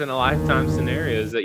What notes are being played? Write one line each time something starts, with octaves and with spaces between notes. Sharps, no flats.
G1 D#2 D#3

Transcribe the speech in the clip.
in a lifetime scenarios that